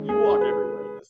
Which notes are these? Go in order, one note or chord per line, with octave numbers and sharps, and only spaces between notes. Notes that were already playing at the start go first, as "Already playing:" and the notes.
Already playing: D#3 G#3 C#4
G#4
G#4
B4